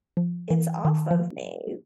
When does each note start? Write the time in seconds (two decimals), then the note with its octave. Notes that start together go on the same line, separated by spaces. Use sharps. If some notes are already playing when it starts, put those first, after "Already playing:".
0.17 F3
0.50 E3
0.85 D#3
1.11 F3